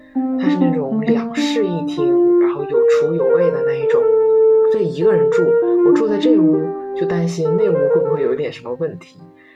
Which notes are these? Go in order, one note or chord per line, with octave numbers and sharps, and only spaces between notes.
C4
D4
C4
A3
A#3
D4
F4
G4
A#4
C5
A#4
C5
A#4
A4
A#4
A4
A4
A#4
A#4
F4
F4
D4
D4
D#4
D#4
G4
A4
A#4
C5
A#4
A4